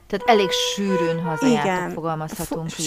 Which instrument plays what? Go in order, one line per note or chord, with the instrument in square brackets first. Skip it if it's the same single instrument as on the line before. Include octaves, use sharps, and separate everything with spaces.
[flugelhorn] B4
B4
A#4